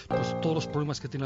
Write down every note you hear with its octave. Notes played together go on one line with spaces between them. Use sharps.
A#1 C5 G5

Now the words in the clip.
pues todos los problemas que tiene